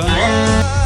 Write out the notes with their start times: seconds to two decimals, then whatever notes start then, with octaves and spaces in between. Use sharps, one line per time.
0.08 E3
0.21 A#3
0.26 A3